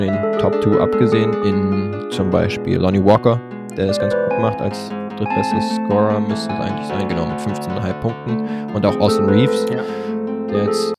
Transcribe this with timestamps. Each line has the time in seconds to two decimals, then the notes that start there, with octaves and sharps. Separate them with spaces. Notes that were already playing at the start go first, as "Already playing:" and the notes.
Already playing: E3 D4
0.08 G#3 E5
0.23 A4
0.33 D4 G#4
0.52 D4 A4
0.72 B3 A4
0.93 G#3 A4
1.12 G#3 G#4
1.32 D4
1.42 G#4
1.52 G#3
1.72 F4
1.93 D4
2.11 B2
2.32 D4
2.51 G#3
2.72 D4
2.91 B2
3.12 B2
3.31 B2
3.51 G#3
3.71 F4
3.89 G#3 D5
4.00 C5
4.11 E3 B4
4.30 C4 G#5
4.50 G#2
4.71 G#2
4.90 G#2
5.10 G#2
5.26 G#5
5.30 C4 A5
5.51 A3
5.70 A3
5.90 G#2
6.10 A3
6.29 E3
6.49 D3 G#5
6.69 D3
6.89 D2
7.10 D2
7.30 D3
7.49 D2
7.70 D3
7.89 D3
8.09 D3
8.28 A3
8.49 A3
8.68 F3
8.88 C4 G#4
9.08 A3 A4
9.28 G#2 B4
9.48 C4 A4
9.68 G#2
9.88 G#2
10.08 A3
10.27 C4
10.48 F3
10.55 G#4
10.68 F3 A4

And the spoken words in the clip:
den Top 2 abgesehen, in zum Beispiel Lonnie Walker, der es ganz gut macht als drittbester Scorer müsste es eigentlich sein, genau, mit 15,5 Punkten. Und auch Austin Reeves, ja. der jetzt